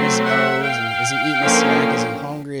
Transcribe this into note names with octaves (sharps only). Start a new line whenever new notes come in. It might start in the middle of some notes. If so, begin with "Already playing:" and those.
Already playing: F#3 A3 C4
E5 F#5
F5 G5
D3 F3 A#3 C#4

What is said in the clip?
his nose? And is he eating a snack? Is he hungry?